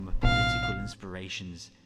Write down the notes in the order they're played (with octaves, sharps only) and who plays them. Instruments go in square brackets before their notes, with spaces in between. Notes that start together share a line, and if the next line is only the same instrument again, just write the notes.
[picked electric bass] A1 B2 [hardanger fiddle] F5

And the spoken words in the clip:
my political inspirations,